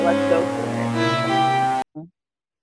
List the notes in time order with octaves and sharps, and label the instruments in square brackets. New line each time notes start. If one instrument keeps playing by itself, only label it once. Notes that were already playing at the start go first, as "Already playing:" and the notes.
Already playing: [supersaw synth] G#2 [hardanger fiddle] C#4
[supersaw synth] A#2
[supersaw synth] C3 [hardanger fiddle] E4
[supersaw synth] C3 [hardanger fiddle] G4